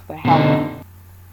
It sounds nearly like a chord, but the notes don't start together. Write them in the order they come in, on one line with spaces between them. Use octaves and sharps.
B2 D3 D#4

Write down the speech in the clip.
for health,